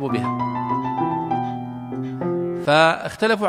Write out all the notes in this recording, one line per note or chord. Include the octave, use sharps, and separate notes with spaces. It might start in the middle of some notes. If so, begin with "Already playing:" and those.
B2 D6
C6
B5
A5
C3 B5
A5
E3 G5
A5
B2 G5
C3
F3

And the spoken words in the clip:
بها. فاختلفوا